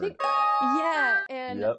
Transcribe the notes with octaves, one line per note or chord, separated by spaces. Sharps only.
C#5 D#5 G#5
G4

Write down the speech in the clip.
think- yeah, and Yep.